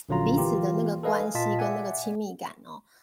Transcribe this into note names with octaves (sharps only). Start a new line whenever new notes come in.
A#1 D3 F#3 C#4 F4 A#5
E3 A#3 F4 G4
A4 B4 D#5 F5 G#5
A#2 F4 D#5 A5 B6
D5 E5 F#5 G#5